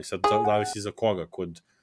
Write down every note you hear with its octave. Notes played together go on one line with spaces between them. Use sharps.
G#4 G#5
F#5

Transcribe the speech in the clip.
i sad za- zavisi za koga, kod